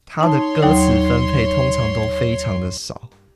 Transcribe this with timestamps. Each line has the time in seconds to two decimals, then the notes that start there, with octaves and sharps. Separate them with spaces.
0.21 D#4 C#5 A5 C6
0.62 D#2 F#3 D#4